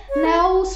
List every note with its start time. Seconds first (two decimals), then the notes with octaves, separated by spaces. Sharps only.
0.09 C#5
0.25 A4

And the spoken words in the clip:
né, os